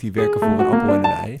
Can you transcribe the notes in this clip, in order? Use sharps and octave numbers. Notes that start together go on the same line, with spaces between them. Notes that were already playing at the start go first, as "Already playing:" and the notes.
G#4
A3
F#4
A#3
D4
A5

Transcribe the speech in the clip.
die werken voor een appel en een ei.